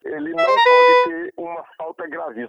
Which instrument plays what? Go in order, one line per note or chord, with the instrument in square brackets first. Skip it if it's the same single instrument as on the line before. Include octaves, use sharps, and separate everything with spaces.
[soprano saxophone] E5
C5
A#5
B4